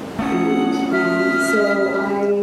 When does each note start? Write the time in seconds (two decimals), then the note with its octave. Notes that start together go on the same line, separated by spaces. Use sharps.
0.19 A3 C#4 F#5 D#6
0.92 E5 D#6 F6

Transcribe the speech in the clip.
And um, so I,